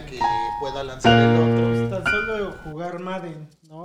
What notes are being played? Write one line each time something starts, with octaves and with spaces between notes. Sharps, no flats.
G#5 A#5
A#2 A#3 A#4 F5 F#6 F7
F6 F#6 D7